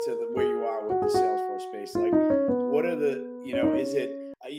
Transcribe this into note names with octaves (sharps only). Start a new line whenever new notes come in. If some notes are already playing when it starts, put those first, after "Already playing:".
Already playing: A#4
G#4
F#4
G#4
F#4
F4
D#4
C#4
B3
C#4
D#4
C#4